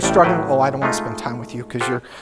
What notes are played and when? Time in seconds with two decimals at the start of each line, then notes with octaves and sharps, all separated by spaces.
0.03 A1 A2 G3 D5 G5 A5
0.24 A2 F#3 B4 G5
0.82 G#3 A3 D#4 F4
1.81 F4 G4 A4 C5 F#5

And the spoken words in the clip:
struggling. Oh, I don't want to spend time with you because you're,